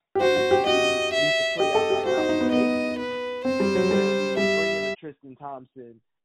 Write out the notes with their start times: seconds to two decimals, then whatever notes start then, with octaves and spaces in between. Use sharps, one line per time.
0.15 G4
0.21 F#4 C5
0.36 F#4
0.51 G4
0.66 F#4 D#5
1.13 E5
1.60 G4 D#5
1.75 A4
1.90 G4
2.06 F#4 C5
2.17 D#4
2.29 D#4
2.41 B3
2.52 B3 D#5
2.99 B4
3.44 C4 C5
3.60 G3
3.75 F#3
3.91 G3
4.37 G3 E5